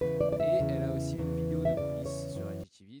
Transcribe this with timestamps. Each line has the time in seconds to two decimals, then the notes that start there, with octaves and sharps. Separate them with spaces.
0.01 E2 C#3 E3 B4
0.21 D5
0.32 D5
0.40 E5
0.59 E2 C#3 E3
1.18 E2 C#3 E3
1.65 E5
1.76 E2 C#3 E3 D5
2.06 C#5
2.35 F#2 E3